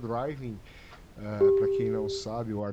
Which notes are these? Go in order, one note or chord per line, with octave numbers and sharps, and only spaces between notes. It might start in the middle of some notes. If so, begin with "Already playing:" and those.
G4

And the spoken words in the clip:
driving. para quem não sabe, war